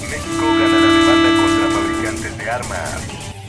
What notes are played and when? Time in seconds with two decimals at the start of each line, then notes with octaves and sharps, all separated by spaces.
0.24 D4 E4